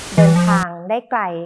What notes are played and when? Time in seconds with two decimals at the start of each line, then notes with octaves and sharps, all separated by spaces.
0.18 E3
0.36 F3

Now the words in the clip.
เดินทางได้ไกล